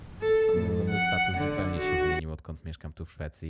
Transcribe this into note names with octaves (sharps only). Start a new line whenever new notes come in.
A4
F2
F#5
D3
F#4